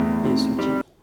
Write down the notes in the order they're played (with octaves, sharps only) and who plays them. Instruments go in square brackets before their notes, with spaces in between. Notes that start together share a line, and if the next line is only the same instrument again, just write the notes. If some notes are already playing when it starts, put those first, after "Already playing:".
Already playing: [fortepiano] E2 [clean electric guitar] A2
[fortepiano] C4
[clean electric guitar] G3 [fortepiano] C4